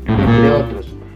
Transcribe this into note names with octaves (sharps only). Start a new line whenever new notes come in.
A2
G2
A#2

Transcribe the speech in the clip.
y entre otros.